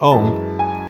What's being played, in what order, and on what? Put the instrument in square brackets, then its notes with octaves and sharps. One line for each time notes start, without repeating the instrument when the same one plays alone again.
[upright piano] F#2 E3 G#3 A5
G#5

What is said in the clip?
own,